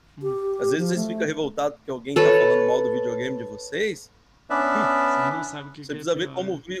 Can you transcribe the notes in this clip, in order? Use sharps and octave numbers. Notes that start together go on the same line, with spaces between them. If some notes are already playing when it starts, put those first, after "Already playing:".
G4
F3
A3
A4 B4 C#5
B3 C#4 D4 B4 D5 E5